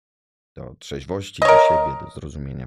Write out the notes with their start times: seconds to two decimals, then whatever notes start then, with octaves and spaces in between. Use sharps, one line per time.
1.42 D#5
1.45 C#5
1.48 A#4